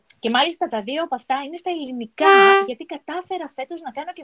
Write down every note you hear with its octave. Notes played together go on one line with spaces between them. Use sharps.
G4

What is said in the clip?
και μάλιστα τα δύο από αυτά είναι στα ελληνικά, γιατί κατάφερα φέτος να κάνω και